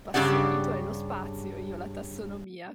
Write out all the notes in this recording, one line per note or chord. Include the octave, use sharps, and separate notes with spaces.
G2 C#3 G4 D5 F#5